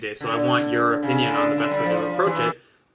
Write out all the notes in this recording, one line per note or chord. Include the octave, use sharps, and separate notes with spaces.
D3
C#3
D3
D3
G3
F3
E3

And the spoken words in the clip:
days. So I want your opinion on the best way to approach it.